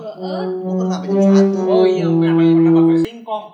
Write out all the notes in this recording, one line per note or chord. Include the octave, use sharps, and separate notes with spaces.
F#3
F#3
G3
F#3
E3